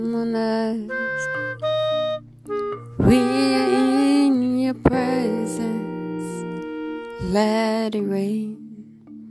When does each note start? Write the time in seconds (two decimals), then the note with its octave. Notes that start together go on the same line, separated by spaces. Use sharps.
0.89 C5
1.62 D#5
2.48 G#4
3.03 G4 G#4 G5
4.93 F3 D#4 G4 A#4 B4 C#5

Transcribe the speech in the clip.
on us we're in your presence. Let it rain.